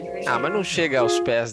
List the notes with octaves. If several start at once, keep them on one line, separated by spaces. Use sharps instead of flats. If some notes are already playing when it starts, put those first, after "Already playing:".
Already playing: F#2 C#3 F3
C#4 F4
F4 G#4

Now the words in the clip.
divertidinho. Ah, mas não chega aos pés